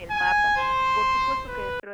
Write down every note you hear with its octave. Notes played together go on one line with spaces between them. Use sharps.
G#5
C5
B4